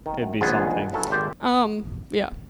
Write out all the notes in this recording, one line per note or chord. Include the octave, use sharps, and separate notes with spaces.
D#3
F#2
A#1 D#2 G#2 B3 G#4 A5
F#3 C#4 E4 A4 B4 C#5
G#1 G4 C5 D5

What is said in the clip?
It'd be something. Um, yeah.